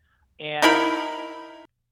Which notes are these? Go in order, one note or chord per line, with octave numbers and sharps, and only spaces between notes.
D#4 E4 A#4 B5